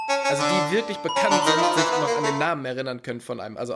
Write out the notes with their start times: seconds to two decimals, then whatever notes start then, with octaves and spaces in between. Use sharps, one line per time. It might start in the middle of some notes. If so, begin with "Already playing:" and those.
Already playing: A5
0.09 C#4
0.25 C#4
0.39 D3 D4
1.09 B5
1.16 C#4 A#5
1.31 D3 D4
1.42 C6
1.46 D#3 D#4 B5
1.57 E4
1.62 F3 F4
1.77 E3 E4
1.92 B3
2.07 A#3
2.23 A3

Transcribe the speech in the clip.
also die wirklich bekannt sind, sich noch an den Namen erinnern können von einem, also